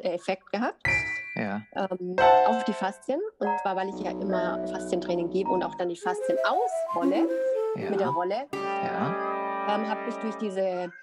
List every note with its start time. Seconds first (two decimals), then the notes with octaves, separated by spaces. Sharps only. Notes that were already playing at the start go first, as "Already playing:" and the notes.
0.85 B6 D7
2.18 C5 E5 F#5 A5
3.43 D5 F#5 A#5
3.92 B1
4.30 D5 E5
5.46 G#1 A#5
6.03 G#4
6.20 C5
6.37 E5
6.51 F#5
6.70 E5
6.88 C6
7.01 C#4
7.14 E4
7.27 C5
7.54 A4
7.80 G4
8.04 B5
8.53 G3 A3 C#4 G4 D#5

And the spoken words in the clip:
Effekt gehabt ja. ähm, auf die Faszien. Und zwar, weil ich ja immer Faszientraining gebe und auch dann die Faszien ausrolle ja. mit der Rolle. Ja. Ähm, habe ich durch diese